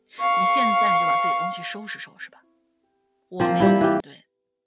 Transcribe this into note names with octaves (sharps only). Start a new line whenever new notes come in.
F5 C#6
F3 A#3 C4
F3 G3 E4
E3 G4